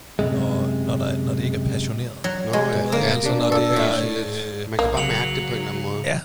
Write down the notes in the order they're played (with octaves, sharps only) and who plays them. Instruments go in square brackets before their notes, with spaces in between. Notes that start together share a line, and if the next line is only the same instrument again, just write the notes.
[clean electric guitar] F#2 C3 G#3
[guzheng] F#3
G#3
A#3
D4
A4
A2
[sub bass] B1 [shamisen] A#3
[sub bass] C#3 [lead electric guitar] F#3 [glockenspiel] C#7 F7 F#7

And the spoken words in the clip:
når, når, der, når det ikke er passioneret. Nå, Du ja, ved ikke, ja altså, det kan når godt det blive er, sådan øh, lidt... Man kan bare mærke det på en eller anden måde. Ja.